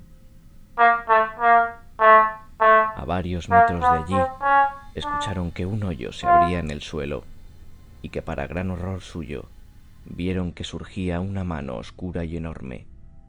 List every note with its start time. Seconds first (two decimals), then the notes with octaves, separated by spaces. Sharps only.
0.78 A#3
1.09 A3
1.39 A#3
2.00 A3
2.61 A3
3.51 A#3
3.82 B3
4.12 C4
4.42 C#4
5.04 D4
6.25 F4